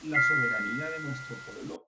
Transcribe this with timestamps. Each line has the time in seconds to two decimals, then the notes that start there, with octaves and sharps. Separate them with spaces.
0.14 F6 B6 C7